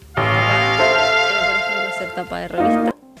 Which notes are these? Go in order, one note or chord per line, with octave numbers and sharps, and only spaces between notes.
A1 F5
A4 C5 E5
A#3 D#4 F4